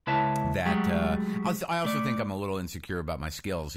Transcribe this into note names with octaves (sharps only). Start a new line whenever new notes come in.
C#2 E4 B4 C#5 E5 A5
F#3 G#3 A3 F#4 G4
A3 D5